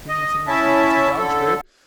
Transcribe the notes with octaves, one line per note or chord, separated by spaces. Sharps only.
D#5
C#4 E4 E5 A5
D3 A4